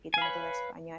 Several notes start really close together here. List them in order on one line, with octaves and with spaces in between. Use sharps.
G#5 F5 B5 C#5 B4